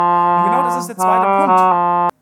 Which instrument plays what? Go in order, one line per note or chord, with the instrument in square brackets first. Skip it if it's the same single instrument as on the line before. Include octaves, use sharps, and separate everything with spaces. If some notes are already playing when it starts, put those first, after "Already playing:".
Already playing: [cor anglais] F3
F#3
G3
F#3
F3